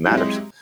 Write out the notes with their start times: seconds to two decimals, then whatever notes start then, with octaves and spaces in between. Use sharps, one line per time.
0.06 E4
0.09 G4
0.12 F#3
0.14 C4
0.17 G#3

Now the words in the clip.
matters.